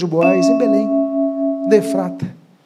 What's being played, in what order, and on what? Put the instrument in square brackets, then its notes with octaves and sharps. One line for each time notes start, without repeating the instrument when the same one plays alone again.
[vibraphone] C#4 E5